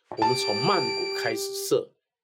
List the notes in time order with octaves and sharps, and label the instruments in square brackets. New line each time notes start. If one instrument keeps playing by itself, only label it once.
[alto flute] G4 [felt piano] A5 [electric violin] D7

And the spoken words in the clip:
我们从曼谷开始设